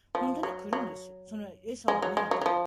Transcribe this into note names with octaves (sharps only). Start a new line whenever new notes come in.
F3
F#3
F#3
G#3
F#3
G#3
F#3
F#3
F3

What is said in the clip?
本当に来るんですよ。その餌を目当てに。